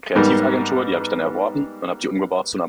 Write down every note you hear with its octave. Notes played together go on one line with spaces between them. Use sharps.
G#2 G3 B3 A#4